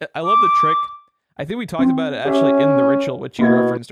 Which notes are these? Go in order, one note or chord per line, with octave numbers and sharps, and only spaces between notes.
D6
C4
C#4 G4 E5
B2 A#3 E4 G#6